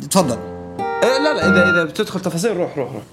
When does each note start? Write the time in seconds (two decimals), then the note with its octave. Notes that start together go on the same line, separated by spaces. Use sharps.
0.21 F2
0.79 G4 A#4
1.42 F#2 D#3 G3 F6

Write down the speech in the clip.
تفضل. إيه لا لا اذا إذا بتدخل تفاصيل روح روح روح.